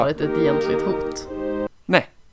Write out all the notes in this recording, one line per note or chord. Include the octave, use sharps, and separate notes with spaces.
D#3 A#3 D#4 G4 A#4
G#3 D#4 G4 C5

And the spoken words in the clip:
varit ett egentligt hot. nej,